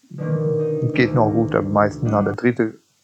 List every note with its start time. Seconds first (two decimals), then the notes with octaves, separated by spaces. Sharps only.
0.18 B2 D3 D#3 A#3
0.59 D#4
0.94 D2 G#3
1.28 A#5
2.05 G3 D4 G4 D#5 F#5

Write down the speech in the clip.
geht noch gut. Am meisten hat der dritte